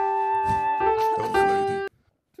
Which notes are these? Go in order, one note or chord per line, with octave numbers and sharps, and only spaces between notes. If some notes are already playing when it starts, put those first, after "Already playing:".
Already playing: G4 A5
G4
A4
G4